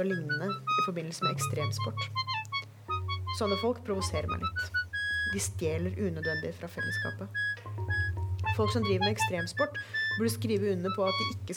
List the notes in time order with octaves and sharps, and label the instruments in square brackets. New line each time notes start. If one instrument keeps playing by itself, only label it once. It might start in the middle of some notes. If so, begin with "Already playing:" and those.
[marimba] C3 [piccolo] G#6
[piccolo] F#6
E6
D#6
[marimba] C#3 [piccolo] E6
[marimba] G#2
[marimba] A2 [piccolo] D#6
[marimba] G#2 [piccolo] C#6
[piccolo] C6
C#6
C6
C6
A5
C#6
[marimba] F#2 [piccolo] D#6
[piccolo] C#6
C6
C#6
[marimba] F#2
[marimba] E2 [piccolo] C6
[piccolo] C#6
D#6
E6
F#6
F#6
G#6
[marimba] E2
G#2
F#2
F#2
[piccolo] A6
[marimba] G#2 [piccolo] G#6
[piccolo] A6
G#6
G#6
[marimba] G#2
F#2
[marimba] E2 [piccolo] G#6
[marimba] F#2
[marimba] G#2 [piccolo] A5
[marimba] G#2 [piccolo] C6
[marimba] A2 [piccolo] C#6
[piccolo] G#5
A5
G#6
A6
G#6
A6
[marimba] G#2
A2
G#2
[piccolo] E6
C#6
[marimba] G#2
F#2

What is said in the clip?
og lignende i forbindelse med ekstremsport. Sånne folk provoserer meg litt. De stjeler unødvendig fra fellesskapet. Folk som driver med ekstremsport, burde skrive under på at de ikke